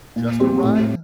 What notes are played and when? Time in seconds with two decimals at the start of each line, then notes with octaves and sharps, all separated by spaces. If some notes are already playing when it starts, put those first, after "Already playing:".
0.16 A#2
0.40 G3 C4 G4
0.63 A2